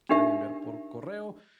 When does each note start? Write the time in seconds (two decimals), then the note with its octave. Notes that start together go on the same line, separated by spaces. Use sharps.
0.09 D4 D#4 G4 A#4 E5